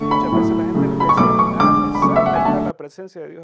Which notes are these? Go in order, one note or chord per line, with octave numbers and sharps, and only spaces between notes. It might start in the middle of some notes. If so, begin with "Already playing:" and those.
Already playing: D3 A3 C#6
B5
A2 F#3 A3
C#3 F#3 A3
B5
C#6
B2 F#3 A3 D6
C#6
D3 G#3 D6
B5
C#3 F#3 A3 C#6
E5
F#5
G#5
D3 F#3 A3 A5